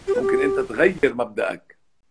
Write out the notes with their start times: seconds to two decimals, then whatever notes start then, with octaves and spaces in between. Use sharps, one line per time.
0.07 G4
0.15 B4
0.22 G4